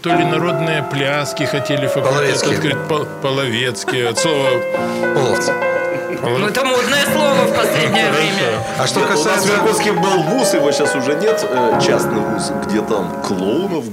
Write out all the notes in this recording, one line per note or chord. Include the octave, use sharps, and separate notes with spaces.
C2 C3 F3 F5
F5
E5
E5
D#5
D#5
D5
C#5
C5
B4
A#4
G#1 G2 D#3 B4
B4
C5
C5
A#1 A#2 F3 C5
B4
B4
B4
C5
B4
A1 A2 E3 C5
C5
C#5
D5
D#5
G5
A#5
A#5
A1 G2 E3
A5
G#5
G#5
G5
D#5
D5
C#5
B4
D#5
D#5
A5
E1 D2 C#3 F3 G#5